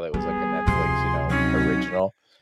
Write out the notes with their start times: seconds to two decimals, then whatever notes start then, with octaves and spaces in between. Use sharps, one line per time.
0.14 G3 B3 G#4
0.67 D2 C3 F3 C6
1.30 F#3 C4 C#4 D#4